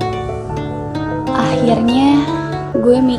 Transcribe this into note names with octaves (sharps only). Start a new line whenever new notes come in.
F#4
D5
D4
D#4
C4
D#3
F4
A#5
D#4
E4
F#4